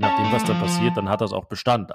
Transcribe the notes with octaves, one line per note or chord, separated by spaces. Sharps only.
C#4 A5
A3
F3
F3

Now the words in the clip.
nachdem, was dann passiert, dann hat das auch Bestand.